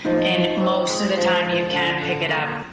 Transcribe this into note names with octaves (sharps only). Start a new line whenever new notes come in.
F3 D#4
F3
C4
G#3
F3
F3
D3
D3
A#3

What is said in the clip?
And most of the time you can't pick it up